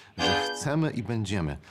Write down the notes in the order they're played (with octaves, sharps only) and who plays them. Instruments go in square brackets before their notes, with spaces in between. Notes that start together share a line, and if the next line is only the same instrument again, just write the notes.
[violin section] B3 D4 F4 G#4 G6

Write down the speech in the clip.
że chcemy i będziemy.